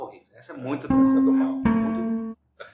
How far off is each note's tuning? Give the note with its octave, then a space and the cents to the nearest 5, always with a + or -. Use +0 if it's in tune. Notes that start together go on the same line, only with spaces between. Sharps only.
C4 +35
A3 +35